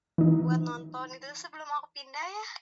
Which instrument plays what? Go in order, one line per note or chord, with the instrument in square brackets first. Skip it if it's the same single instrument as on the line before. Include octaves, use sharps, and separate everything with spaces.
[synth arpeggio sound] E3 D#4